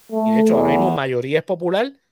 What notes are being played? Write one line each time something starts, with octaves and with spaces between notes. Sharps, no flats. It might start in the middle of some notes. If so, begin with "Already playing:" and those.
A3
E2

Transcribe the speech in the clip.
Y de hecho, ahora mismo mayoría es popular